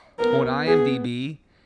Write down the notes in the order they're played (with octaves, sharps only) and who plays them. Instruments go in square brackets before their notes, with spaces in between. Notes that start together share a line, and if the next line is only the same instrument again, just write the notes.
[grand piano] B3 [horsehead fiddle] A#4
[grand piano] B3
[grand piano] B3 [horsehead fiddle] G#4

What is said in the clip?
on IMDb,